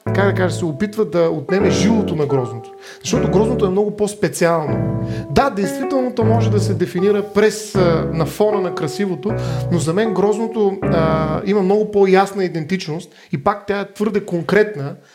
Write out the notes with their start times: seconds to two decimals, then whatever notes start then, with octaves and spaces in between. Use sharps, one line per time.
0.06 A1 A2 F#3 E4
1.49 G4
1.60 F#2 E3 G3 A4
2.29 A4
2.37 G4
3.14 D2 D3 F#3
4.67 B1 A2 G3 E4
5.63 C#4
5.83 F#4
6.21 A1 A2 G3
6.98 G4
7.75 C#2 C#3 E3
8.52 F#4
9.29 B1 B2 F#3
10.05 F#4
10.82 D2 C#3 G3 G4